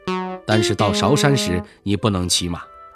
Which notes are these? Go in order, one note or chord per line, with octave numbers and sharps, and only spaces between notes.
F#3
F4
G#3